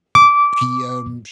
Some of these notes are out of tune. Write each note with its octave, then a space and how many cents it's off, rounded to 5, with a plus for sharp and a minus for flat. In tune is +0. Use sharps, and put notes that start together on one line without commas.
D6 -15